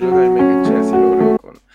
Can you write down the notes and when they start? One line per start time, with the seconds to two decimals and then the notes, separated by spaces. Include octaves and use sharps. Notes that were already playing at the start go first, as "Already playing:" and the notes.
Already playing: F#3
0.12 F#4
0.39 C#4
0.65 A3
0.93 F#4
1.20 A3